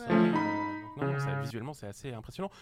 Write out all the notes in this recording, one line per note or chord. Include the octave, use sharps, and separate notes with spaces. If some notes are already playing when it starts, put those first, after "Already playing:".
F3 A3 C#4
D#4 B5
C#3